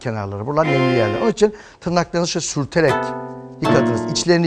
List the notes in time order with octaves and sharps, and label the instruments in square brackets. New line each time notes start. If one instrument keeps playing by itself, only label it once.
[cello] C4 F4
[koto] C3 B3 A4
[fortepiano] A#2 D#4 [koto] F#3 A3 A5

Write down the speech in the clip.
kenarları. Buralar nemli yerler. Onun için tırnaklarınızı şöyle sürterek yıkadınız. içlerini